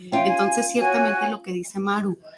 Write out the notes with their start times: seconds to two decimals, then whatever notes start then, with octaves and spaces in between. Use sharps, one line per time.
0.12 C#4 F4 E5 G5
0.29 G#5
0.79 F#4 C#5 G#5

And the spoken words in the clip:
Entonces, ciertamente lo que dice Maru,